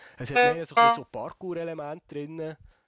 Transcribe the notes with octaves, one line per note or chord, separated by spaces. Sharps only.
B3
A#3